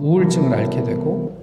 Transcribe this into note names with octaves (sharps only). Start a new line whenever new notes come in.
C3 E3 G3 B3 A4 A#4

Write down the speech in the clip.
우울증을 앓게 되고